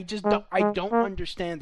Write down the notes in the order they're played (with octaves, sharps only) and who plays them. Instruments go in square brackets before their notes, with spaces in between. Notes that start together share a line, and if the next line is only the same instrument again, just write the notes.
[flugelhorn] G#3
G#3
A#3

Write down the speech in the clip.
just don't I don't understand